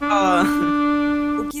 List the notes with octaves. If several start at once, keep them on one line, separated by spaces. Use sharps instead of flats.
D4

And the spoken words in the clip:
fala: O que